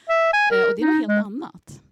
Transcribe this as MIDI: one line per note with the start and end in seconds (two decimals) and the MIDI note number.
0.10 0.33 76
0.33 0.51 80
0.51 0.71 70
0.80 1.00 63
1.08 1.20 56